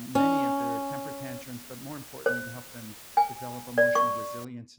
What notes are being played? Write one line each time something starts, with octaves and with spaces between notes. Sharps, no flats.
C#4
C5
G#5
D5
C#6